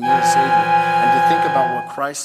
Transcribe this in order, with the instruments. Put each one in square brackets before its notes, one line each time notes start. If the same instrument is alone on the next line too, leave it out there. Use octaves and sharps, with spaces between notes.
[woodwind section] A#2 E3 F3 G5 G#5